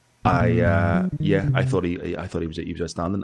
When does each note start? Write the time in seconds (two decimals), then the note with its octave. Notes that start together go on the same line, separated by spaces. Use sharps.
0.25 A#2
0.32 C3
0.40 A#2
0.66 G2
0.93 F#3
1.12 D3
1.20 D#3
1.44 D3
1.48 C3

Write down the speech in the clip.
I uh, yeah, I thought he I thought he was he was outstanding.